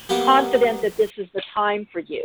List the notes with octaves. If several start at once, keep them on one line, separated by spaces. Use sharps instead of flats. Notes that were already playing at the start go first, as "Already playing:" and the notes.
G3 A#3 B3 G4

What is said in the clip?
Confident that this is the time for you.